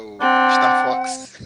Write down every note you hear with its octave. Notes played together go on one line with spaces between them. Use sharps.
C4 D4 F#5